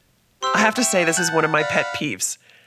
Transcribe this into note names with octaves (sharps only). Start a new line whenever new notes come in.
G4 C5 C6 E6
E5 G5 C#6
F#5 A5 F#6 G6 F#7
D5 F5 F#5 B5